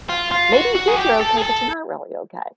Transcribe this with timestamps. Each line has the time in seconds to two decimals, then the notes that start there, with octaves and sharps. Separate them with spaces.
0.09 F4
0.31 F4
0.54 F#4
0.76 F#4
0.88 G#4
0.98 G4
1.21 A4
1.38 G#4
1.43 A4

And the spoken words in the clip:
maybe you think you're okay, but you're not really okay.